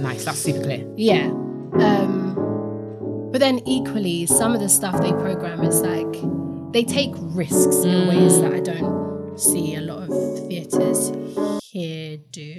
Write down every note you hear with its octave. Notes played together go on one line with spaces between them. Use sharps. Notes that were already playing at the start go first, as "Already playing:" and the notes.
Already playing: A2 G#3 C#4 F#4
A2 G#3 C#4 F#4
C#3 E3 G#3 B3 F#4
C#3 E3 G#3 B3 F#4
A2 G#3 D4
A2 G#3 D4
C#2 C#3 G#3 C#4
C#2 C#3 G#3 C#4
G#1 G#2 E3 A3 E4
G#1 G#2 E3 A3 E4
G#1 F#2 C#3 E3
G#1 F#2 C#3 E3
C#3 F#3 A3 D4 F#4
C#3 F#3 A3 D4 F#4
F#2 D3 G#3 D4 A4
F#2 D3 G#3 D4 A4
D3 G#3 B3 F#4 C#5
D3 G#3 B3 F#4 C#5
G#3 D4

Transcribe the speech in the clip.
Nice, that's super clear. Yeah. Um, but then equally, some of the stuff they program, it's like they take risks in ways Mm. that I don't see a lot of theatres here do.